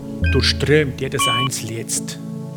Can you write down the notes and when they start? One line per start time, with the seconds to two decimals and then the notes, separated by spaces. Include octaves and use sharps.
0.22 E2 G6 D#7
1.19 C#6 D7 F#7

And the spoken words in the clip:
durchströmt jedes Einzelne jetzt.